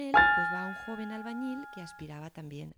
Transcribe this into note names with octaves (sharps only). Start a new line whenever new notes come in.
G#5 F6 A6